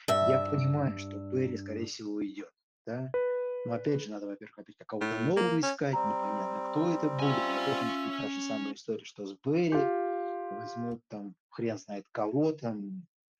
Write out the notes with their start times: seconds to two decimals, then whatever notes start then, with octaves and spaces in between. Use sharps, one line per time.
0.08 G2 E5
3.14 B4
5.01 A2
5.36 A#3
5.63 C#4
5.93 G3 C4 A#5
7.19 C#4 F4 E5 G#5
9.72 F4 G4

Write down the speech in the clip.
Я понимаю, что Берри, скорее всего, уйдет, да, но опять же, надо, во-первых, опять кого-то нового искать, непонятно, кто это будет. Опять может быть та же самая история, что с Берри возьмут там хрен знает кого там.